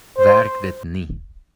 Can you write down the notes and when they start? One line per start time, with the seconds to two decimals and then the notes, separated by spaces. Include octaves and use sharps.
0.18 C5